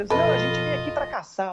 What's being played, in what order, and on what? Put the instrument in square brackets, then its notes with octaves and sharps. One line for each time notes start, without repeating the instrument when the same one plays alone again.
[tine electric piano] F#2 B2 F3 [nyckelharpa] F4 D#5 [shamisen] A4 B4